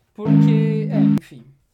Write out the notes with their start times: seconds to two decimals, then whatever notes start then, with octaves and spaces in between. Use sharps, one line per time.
0.25 D#3 G#3 C#4
0.92 D#3 G#3 C#4